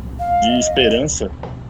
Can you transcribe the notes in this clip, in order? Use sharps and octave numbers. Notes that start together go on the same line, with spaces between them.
F5
D#5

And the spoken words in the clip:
de esperança